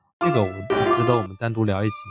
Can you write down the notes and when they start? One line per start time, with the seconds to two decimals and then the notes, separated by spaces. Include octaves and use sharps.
0.21 F4 D6 E7
0.34 E5
0.70 B1 G#2 F#4 G4
0.86 F4 E5 D6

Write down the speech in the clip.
这个我值得我们单独聊一起，